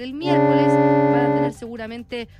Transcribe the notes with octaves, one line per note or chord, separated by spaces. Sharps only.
C#3 D4